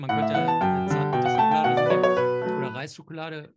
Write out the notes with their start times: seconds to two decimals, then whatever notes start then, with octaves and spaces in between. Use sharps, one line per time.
0.09 A2 F#5
0.22 E5
0.34 E3 B3 F#5
0.48 A5
0.61 F#2 G5
0.86 D3 G3
1.13 B2 G5
1.25 F#5
1.35 G5
1.38 A3 A5
1.51 G5
1.64 B2 F#5
1.77 D5
1.86 B4
1.90 F#3 B3 C#5
2.03 C#5
2.16 B2 B4
2.42 F#3 A3